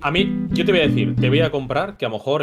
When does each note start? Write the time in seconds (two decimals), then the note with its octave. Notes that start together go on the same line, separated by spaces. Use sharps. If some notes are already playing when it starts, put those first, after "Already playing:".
0.17 E3 G3 B3
0.50 E3 G3 B3
0.83 B2 G#3 B3 D4
1.17 B2 G#3 B3 D4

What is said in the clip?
A mí, yo te voy a decir, te voy a comprar que a lo mejor